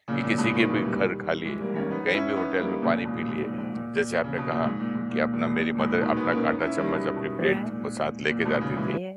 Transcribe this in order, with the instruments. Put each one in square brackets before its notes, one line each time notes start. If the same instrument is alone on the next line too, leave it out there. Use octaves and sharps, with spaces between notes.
[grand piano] A#2 C#3
A#2 C#3
G#2 B2
B2 D#3
C#3 E3
D#3 G3
E3 G#3
G3 A#3
A#3 C#4
B3 D#4
C#4 E4
B3 D#4
G3 A#3
A#2 C#3
A#2 C#3
G#2 B2
A#2
G#2
A#2
G#2
A#2
A#2
C#3
B2
A#2
G#2
A#2
G#2
A#2
A#2
G#2 B2
A#2
A#2
G#2 B2
B2 D#3
G#3 B3
A#3 C#4
B3 D#4
C#4 E4
D#3 G3
B2 D#3
B2 D#3
A#2
G#2
A#2
A#2
A#2
G#2 B2
A#2 C#3
E3 G#3